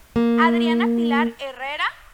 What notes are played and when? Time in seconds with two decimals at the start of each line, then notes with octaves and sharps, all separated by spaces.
0.16 A#3